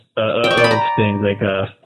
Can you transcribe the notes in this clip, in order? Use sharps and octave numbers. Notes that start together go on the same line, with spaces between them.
G5
C#6
D5
B5
A#5